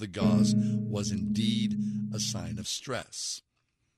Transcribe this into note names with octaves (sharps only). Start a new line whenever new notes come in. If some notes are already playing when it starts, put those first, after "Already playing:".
A#2 D3 G#3 A3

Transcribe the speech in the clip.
the gauze was indeed a sign of stress.